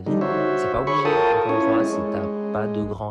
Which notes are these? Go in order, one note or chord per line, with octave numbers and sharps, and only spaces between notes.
D3 G3 D#4
F#4 C5 C#5 E5
G#4 C#5 B5 C#6
F4 A4 A#4 G5 A5 D#6
C#4 E4 C#5
G#3